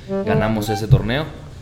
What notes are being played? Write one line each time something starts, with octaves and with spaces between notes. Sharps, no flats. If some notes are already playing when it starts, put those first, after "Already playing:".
G3
A3
E5
G#2
G5